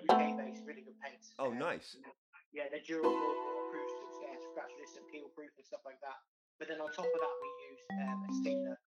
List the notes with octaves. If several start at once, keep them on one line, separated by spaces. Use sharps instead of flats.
A3 B3 C4
E4 F#4 B4 A5 B5 C6
F#6
B4
C#6
C6
G3
C6
C4
C#5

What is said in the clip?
UK based really good paints Oh, Um, nice. yeah, they're durable, waterproof, uh, scratch resistant, peel proof, and stuff like that. But then on top of that, we use um, a sealer,